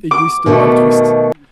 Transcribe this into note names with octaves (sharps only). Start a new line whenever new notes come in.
D6
B2 D#3 A3